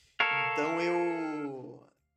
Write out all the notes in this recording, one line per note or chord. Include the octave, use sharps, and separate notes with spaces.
A4 A#4 C#5 F5